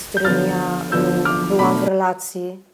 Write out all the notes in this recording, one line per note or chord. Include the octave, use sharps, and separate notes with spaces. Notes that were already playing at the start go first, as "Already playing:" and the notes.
G6
D3 F3 B3 F4 F6 A6
D3 F3 B3 F4 E6 G6
D6 F6
B2 A3 D4 B5 D6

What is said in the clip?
z którymi ja e, byłam w relacji,